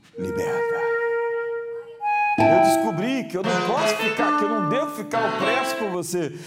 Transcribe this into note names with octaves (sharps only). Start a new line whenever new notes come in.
A#4
G#5
E4 G5 A5
F3 G#3 B4
G#3 G#4
A4 B4
D4
B2 A3
C4 E4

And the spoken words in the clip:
liberta. Eu descobri que eu não posso ficar, que eu não devo ficar opresso por você.